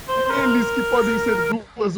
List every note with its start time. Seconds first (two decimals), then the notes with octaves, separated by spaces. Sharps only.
0.08 C5
0.26 C5
0.30 A#4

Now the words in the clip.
Eles que podem ser duas